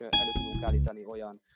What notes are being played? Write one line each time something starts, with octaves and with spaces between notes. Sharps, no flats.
G#5
C4
B2 E4
C#2